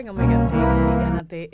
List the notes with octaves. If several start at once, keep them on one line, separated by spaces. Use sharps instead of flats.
C2 B2 A#3 C#4
C2 E3 A#3